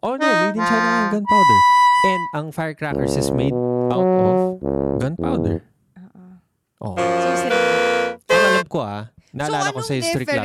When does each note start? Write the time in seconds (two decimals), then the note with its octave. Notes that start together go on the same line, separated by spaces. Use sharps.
0.20 D#4
0.55 F3
1.27 B5
2.91 C#2
3.50 B2
3.95 F#3
4.63 C#2
5.18 E2
6.97 F#2 F3
7.50 F2 A#3 B4
8.29 A3 C5